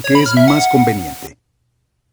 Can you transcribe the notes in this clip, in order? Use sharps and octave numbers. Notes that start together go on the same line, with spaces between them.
C#5
B5
F6
E5
F#5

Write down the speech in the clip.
que es más conveniente.